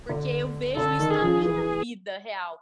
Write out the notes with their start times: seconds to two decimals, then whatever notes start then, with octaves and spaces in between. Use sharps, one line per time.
0.09 D3
0.77 D3 A4
0.99 D#3
1.11 G#4
1.22 F3
1.45 E3 G#4